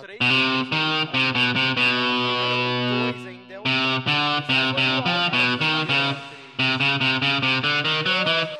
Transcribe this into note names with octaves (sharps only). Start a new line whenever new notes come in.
B2
C3
D#3
C3
B2
C3
B2
C3
D3
C3
C3
F3
B2
D#3
C#3
C3
C#3
C3
C#3
C3
D3
D#3
F#3
E3